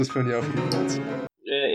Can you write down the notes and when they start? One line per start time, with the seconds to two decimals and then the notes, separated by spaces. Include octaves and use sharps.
0.10 D#6
0.40 G#2 D3
0.57 C3 D#3 F3 F#3 C4 D4
0.72 F#3 A3 C#4 F#4 G4
0.89 C#3
1.06 A3 C4 B4